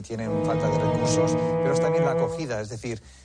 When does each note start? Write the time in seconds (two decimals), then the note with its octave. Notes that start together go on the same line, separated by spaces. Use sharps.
0.24 A#1 G#2 D#3 E3 A#3 D#4
0.98 E3